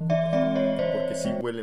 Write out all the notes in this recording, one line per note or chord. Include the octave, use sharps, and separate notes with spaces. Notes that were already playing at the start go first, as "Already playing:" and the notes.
Already playing: E3
D5 E5
G#3 C4 D5 E5
C#5 D#5
E3 C5 D5
G#3